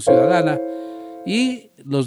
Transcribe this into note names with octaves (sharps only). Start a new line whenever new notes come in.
E4 A4 C5 C#5 F5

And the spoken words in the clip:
Ciudadana y los